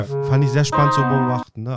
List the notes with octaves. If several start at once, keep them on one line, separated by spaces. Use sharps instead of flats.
C#3
D#4 C5
B3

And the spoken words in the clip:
Äh, fand ich sehr spannend zu beobachten, ne?